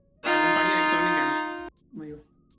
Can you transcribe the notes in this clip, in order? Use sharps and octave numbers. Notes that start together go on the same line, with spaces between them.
D#4 F4